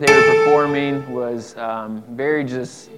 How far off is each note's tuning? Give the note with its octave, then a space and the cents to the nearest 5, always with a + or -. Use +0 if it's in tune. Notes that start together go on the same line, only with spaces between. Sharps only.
A4 +5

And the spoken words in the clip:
they were performing was um, very just,